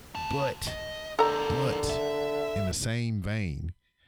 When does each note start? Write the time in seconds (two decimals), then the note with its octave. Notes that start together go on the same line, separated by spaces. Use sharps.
0.15 A#3 A5
0.67 D#5
1.19 D3 G4 A4 A#4 A#5
1.89 E5